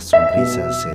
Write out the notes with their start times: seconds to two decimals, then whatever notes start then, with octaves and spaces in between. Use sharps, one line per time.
0.13 E5
0.37 B2